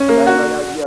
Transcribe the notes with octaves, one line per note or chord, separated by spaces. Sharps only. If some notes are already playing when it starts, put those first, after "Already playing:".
Already playing: C#4
A#3
F#4